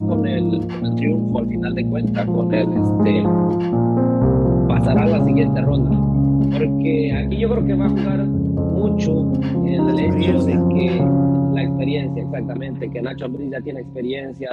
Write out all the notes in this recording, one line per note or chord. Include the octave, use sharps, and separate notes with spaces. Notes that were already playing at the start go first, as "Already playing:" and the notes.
Already playing: G#2 F3 D#4
A#3
F3
F3
A#2
G#3
A#1
F3
A#2
G#3
F3
D#4
G#2
G#3
F3
F3
A#2
C4
C2
F3
A#2
G#3
C#3
C#4
C#2
G#3
C#3
G#3
C#3
C4
C#2
G#3
C#3
G#3
C#3
F2
F2
G#3
C#3
C4
F3
D#4
F#2
C4
F3
F#3
C#3